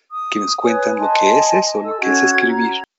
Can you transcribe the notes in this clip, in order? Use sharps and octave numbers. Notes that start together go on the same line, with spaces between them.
D#6
B4 C#5 G#5
D#5 G#5 A5 C6
A4 E6
C#4 F#4 G#6
A#5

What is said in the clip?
que nos cuentan lo que es eso, lo que es escribir,